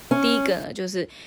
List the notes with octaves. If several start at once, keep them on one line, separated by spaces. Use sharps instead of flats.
C#4